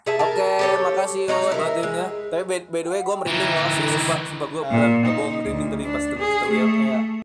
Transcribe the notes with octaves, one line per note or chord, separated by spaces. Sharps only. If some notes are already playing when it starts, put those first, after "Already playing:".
G#4 E5 A5
A#4 A5
G4 A4 C#5
G#3 D#4 E4 A#5
E4 A#4
G#3
E3 D#4
A#2
D#4
D2
D4
G#4
A3